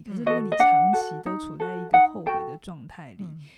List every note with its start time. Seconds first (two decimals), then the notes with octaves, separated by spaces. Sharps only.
0.26 F#4 A4 D#5
0.52 D#5
0.59 D4 F#5
0.93 F#4 A4
1.26 D#4
1.60 F#4 A4
1.93 D#4 F#5
2.26 F#4 A4 G5